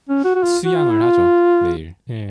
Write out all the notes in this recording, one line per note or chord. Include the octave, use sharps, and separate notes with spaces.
C#4
F#4
F#4
F4
F#4
F4
E4
F4